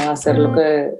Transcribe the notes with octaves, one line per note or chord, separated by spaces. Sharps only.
A#2 C4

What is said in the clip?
hacer lo que,